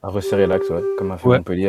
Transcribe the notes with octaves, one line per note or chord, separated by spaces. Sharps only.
G4
G4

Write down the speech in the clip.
À resserrer l'axe, ouais, comme a fait Montpellier.